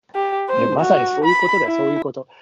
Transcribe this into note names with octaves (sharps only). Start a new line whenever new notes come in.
G4
C5
F#4
B5
E4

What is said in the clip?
いやまさにそういうことだよ、そういうこと